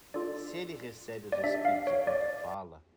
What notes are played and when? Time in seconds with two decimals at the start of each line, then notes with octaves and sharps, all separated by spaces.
0.14 D4 F4 A4 D5
1.32 D5
1.44 D4 G4 E5
1.65 F5
1.87 C#5
2.07 D5